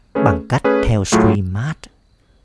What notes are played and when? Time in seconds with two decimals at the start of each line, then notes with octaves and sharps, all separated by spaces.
0.15 A3 C#4 G#4 B4
0.64 A3 C#4 G#4 B4
1.12 A2 F#3 A3 F4 G#4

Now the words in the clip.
bằng cách theo streamart